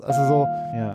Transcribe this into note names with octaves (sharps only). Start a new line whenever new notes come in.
A#3 F5
D#3
G3
D#3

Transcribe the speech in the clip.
Also so, ja.